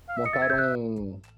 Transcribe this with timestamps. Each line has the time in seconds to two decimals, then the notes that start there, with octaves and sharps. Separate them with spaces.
0.09 F5
0.17 E5
0.26 D#5 C#7
0.33 E5 A6
0.42 G#6
0.50 G6
0.58 F#6